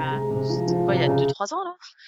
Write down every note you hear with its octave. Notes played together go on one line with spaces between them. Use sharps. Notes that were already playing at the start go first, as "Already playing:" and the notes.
Already playing: C3 A#5
G#3
C3
F3
F3
C3
C#3